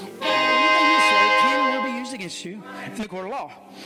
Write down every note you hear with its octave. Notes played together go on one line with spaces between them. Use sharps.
D#4 G#4 C5